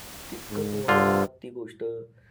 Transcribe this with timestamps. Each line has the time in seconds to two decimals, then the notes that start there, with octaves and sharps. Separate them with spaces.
0.51 G#2
0.88 G2 D3 F4